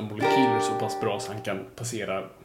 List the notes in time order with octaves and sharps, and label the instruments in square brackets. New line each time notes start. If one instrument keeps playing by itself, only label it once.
[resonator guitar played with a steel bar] D4 G4 A#4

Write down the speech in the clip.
molekyler så pass bra så han kan passera